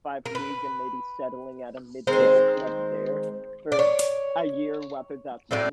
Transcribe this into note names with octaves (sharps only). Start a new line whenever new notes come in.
A#4
B4
D#3 G#3 C4 C5
D5
C#5
A2 F#3 A3 C4 D5